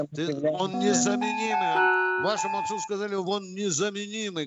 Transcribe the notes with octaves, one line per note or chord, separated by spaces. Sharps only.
B3
G#5 A5
F#5 G#5 A5
F#4 G#5 A#5 E6 F#6
G#5 A5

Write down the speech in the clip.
Ты, он незаменимый. Он, вашему отцу сказали, он незаменимый.